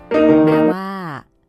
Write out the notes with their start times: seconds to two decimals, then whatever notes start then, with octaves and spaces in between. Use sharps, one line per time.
0.11 A#3 D#4
0.29 D#3
0.47 A#3 D#4